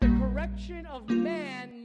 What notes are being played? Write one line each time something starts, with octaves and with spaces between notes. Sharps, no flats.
A#1 A#2 G3 A#3
D3 G3 A#3 F4